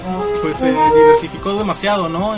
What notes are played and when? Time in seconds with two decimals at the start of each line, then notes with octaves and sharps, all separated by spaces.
0.03 F#3
0.19 G#4
0.59 C4
0.74 D#4
0.90 A#4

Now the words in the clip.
pues se diversificó demasiado, ¿no?